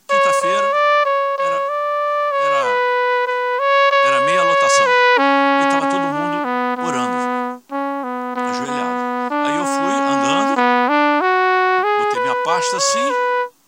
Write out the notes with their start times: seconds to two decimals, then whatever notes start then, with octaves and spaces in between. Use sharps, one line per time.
0.10 C#5
0.42 C#5
0.73 D5
1.06 C#5
1.38 C#5
1.69 D5
2.32 C#5
2.64 B4
3.27 B4
3.59 C#5
3.91 C#5
4.86 B4
5.18 C#4
5.81 C#4
6.13 D4
6.45 B3
6.77 B3
7.71 C#4
8.04 B3
8.36 B3
8.66 B3
9.30 D4
9.62 C#4
10.56 B3
10.89 D4
11.21 F#4
11.84 G#4
12.15 B4
12.47 B4
12.78 C#5
13.10 B4